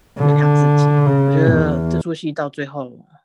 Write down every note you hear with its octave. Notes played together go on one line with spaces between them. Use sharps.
D3
C#3
E2